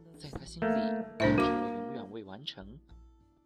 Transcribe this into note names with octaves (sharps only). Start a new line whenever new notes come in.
A3 A#3
C2 A2 D4 C5 E5
A#3 F#4 D6